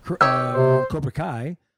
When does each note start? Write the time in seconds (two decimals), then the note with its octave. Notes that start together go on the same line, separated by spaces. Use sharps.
0.21 D#3 G4 C#5 E6
0.54 C3 C5